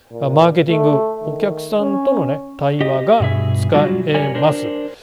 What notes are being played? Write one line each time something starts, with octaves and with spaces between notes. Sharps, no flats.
A#2
A3
D#3
C#4
G4 D#5
G2 B2 G#4 E5
F#3 G3 D4 F4 F#4
G4 A#4 C#5 D5 G#5
D4 A#4 C5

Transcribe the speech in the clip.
マーケティングお客さんとのね対話が使えます。